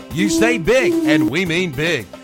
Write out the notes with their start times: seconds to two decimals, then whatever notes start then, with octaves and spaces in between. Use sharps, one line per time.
0.18 D#4
0.27 E4
0.79 F4
0.90 E4
1.01 D#4